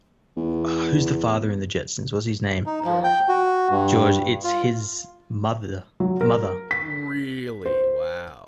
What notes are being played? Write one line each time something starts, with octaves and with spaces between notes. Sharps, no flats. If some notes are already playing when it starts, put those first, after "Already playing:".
E2
D#4
F3
G5
F#4
G2
F4
F#3
A#4
B6
C5